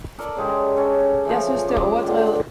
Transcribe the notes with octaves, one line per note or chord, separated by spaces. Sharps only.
A4 A#4 D5
C#3 G#3 G4
C#4 A4
E3 F3
F#2 G#3 D5 D6
D3 F4 G4